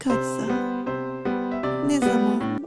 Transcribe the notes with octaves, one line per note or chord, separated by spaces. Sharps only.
C3 C5
G3 B3
C3 C5
G3 B3
E5
C3 D5
G3 B3
A2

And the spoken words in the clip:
kaçsa, ne zaman